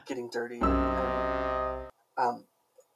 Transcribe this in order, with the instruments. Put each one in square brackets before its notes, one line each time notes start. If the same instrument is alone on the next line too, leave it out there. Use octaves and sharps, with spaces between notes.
[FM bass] B1 [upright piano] F#2 E6 [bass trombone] C3 [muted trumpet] D#5